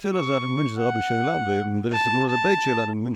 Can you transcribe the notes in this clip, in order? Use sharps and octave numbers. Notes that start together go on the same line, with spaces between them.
C#6
F#5
A5
A5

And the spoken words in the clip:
שיילה זה, אני מבין שזה רבי שיילה, ובגלל שקוראים לזה בית שיילה, אני מבין